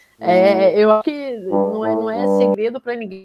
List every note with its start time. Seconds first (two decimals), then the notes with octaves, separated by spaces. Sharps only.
0.21 A2
1.51 G2
1.84 A2
2.15 G2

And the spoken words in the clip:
É, eu acho que não é, não é segredo para ninguém.